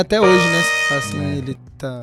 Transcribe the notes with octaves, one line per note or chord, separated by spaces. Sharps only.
A#4 D5 D#5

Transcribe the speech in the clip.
Até hoje, né? Assim, É. ele tá...